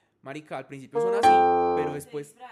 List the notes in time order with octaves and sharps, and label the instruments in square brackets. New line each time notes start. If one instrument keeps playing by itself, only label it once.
[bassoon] A#3
[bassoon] F2 [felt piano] G5